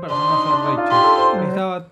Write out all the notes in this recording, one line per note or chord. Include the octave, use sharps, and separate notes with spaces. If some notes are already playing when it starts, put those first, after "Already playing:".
Already playing: C5
D4 C6
D#4
D4
D#4
F4
G4 C6
A4
C5